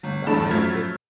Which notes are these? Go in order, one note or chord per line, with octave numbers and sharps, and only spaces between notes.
G1
E2 G2 D4 A4 B5 E7
F#2 F3 A3 F6 G#6 B6